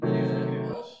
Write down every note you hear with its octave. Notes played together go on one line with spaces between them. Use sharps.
C3 D#3 F#3 A3